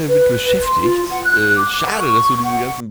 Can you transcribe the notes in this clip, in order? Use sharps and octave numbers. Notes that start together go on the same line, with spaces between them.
B4
C6
F4
F#5
F#6
D6
F#5
C#6
F#5